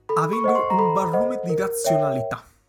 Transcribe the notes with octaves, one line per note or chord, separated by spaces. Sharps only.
A4 B5
C#6
C5 D#5 F#5
C6
A#5
A4 B5
C5 D#5 F#5
A#4
C#5 E5 G5